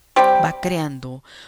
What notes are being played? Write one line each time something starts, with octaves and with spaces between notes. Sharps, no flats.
G3 C4 G4